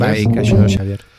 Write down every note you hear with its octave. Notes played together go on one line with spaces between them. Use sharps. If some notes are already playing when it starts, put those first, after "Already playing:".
Already playing: G#2 G#3
A#2 A#3
G#2 G#3
G2 G3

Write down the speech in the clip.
Bai, kaixo, Xavier.